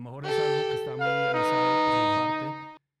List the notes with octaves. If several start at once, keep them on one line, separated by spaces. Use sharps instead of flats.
G4 A4
B4 F5
D#4